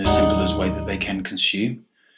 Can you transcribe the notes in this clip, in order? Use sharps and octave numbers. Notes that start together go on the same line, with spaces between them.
A1 D#2 G3 G#3 D#4 F#5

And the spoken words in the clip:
a simple as way that they can consume.